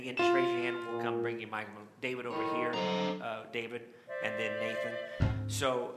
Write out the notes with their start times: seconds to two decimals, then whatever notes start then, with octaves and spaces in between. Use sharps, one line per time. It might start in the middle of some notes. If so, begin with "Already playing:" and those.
0.17 F4 E7
0.90 A#2
2.30 D#3 D#4 E4 A4 C#5 B5
2.74 D3 F#3 C4 D4 C5 D#5 A#5
4.07 C5 D5 E5
5.20 D2 G#2 C4